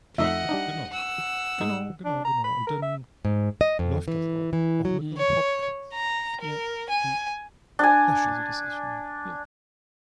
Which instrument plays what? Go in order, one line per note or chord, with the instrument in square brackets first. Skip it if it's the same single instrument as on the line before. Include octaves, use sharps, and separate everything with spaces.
[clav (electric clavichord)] F2 A3 D#4 [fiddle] D#5 F#5 [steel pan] E5
[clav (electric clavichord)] G3 D4 D#4
[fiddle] F#5 E6
[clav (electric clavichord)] G#2 G#3 D#4
[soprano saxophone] D4
A#5
B5
A#4
E5
[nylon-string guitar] G#2
D#5
F2
E3
E3
F#3
[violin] C#5
A#5
A#4
G#5
[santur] D4 G#5